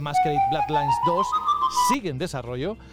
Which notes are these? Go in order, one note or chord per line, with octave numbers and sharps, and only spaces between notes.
F#5
G5
G#5
A5
A#5
B5
C6
D#6
D6
C6
B5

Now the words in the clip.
Masquerade Bloodlines 2 sigue en desarrollo,